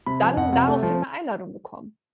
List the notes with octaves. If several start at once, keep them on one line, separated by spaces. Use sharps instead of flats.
C3 B5
F3 G#5
F2 F#5
C3 F#5
A3
F3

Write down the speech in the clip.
dann daraufhin eine Einladung bekommen.